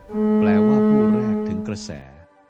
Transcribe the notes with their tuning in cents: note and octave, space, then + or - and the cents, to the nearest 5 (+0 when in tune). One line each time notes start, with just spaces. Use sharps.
G#3 +45